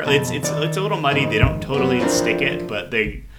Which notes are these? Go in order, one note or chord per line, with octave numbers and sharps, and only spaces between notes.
B1 F2 A5
D#3 D5
F2 G#2 D#3
F#3 B3
E3 F3 C4 D4 A#4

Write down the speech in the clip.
It's it's it's a little muddy. They don't totally stick it, but they